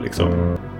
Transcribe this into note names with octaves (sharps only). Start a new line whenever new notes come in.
F2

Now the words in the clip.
liksom...